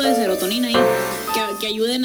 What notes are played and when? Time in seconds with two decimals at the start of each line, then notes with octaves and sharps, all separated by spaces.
0.03 A4 D5 F5
0.27 D#4 D5
0.74 C2 F#3 A4 C5 F5 D6
1.27 A5 D#6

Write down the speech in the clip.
de serotonina ahí, que, que ayuden